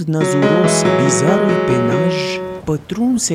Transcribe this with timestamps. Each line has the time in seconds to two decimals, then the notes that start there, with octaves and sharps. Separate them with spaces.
0.21 F#3
0.42 G#3
0.64 E3
0.85 F#3
1.06 F#3
1.27 G#3
1.49 F#3
1.70 F#3
1.92 F#3